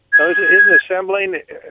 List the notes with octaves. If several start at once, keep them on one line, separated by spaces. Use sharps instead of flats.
G#6